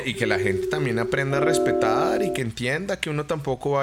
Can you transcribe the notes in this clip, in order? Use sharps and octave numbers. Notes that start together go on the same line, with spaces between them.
F#4 G4
C4 E4 F#4 G#4 D5 F5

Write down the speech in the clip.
Y que, la gente también aprenda a respetar y que entienda que uno tampoco va